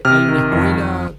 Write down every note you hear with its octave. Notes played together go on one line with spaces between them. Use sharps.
C3 F6
D#3
F2
F2